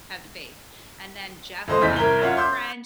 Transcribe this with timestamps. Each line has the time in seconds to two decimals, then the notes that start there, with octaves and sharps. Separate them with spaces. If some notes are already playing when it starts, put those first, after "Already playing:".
1.68 C#2 A4 C5 D#5 C6
1.81 F1 E2 G6 B6
1.96 C2 A#4 A#5 G#6 B6 G7
2.21 F#2 F4 C#5 E5 F#5
2.37 C6 D6 E6 G6